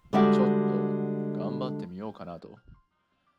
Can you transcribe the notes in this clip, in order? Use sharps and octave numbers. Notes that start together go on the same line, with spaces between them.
D3 G3 G#3 F#4 G4 E5